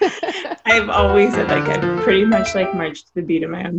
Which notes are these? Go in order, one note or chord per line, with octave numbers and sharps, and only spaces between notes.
F6
B4
F#4
F2
D3
A#4
F3
A4
G6
E5
D7
G4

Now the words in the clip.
I've always said like I pretty much like march to the beat of my own